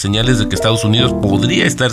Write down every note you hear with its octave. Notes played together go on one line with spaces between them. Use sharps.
D#6
B3 D4
A#4 E5
D#1 A#3 E4 F4
B2 F3 D4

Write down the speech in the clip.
señales de que Estados Unidos podría estar